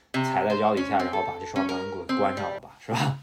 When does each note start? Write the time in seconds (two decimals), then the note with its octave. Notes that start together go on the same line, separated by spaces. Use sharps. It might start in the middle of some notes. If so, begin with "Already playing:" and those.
0.14 C3
0.50 C5
0.77 C#4
1.00 C4
1.13 A4
1.56 C#4
1.69 A#4
2.09 C4
2.37 G3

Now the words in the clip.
踩在脚底下，然后把这双门给关上了吧，是吧？